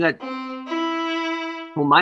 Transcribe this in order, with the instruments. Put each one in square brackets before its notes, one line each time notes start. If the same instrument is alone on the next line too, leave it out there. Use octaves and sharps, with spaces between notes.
[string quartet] C4
E4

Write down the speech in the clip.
that. Well, my